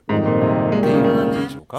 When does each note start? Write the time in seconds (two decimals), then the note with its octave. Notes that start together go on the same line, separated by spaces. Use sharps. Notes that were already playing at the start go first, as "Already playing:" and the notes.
0.09 F2 G#2 D#3 G3 C4 D#4
0.26 A#2
0.41 C3
0.72 C2 A#2 G3 G#3 A#3
0.83 D#3
0.94 C#3
1.04 D#3
1.36 C#3